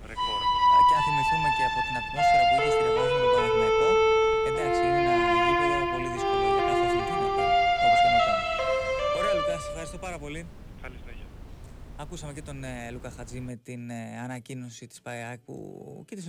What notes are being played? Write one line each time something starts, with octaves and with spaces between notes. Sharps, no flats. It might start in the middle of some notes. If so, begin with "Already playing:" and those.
B5
B5
A5
F5
A4
B4
A4
F4
G4
F4
G4
F5
F5
E5
C5
D5